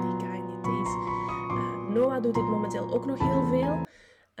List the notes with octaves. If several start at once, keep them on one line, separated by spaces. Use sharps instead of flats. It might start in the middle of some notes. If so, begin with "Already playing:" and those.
Already playing: A#2 F#3 B3 A#5 C6
A#2 F#3 B3 B5 C#6
A#5 C6
B5 C#6
C#6 D#6
A#2 F#3 B3 C6 D6
A#2 F#3 B3 A#5 C6
E2 C#3 E3 A3 C4 A5 B5
G#5 A#5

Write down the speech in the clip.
die K en die T is. Uh, Noah doet dit momenteel ook nog heel veel.